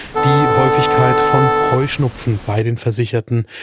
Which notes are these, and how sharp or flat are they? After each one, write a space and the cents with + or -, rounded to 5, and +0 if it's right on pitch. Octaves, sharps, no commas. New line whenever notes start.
D3 +15 B3 +15 A4 +0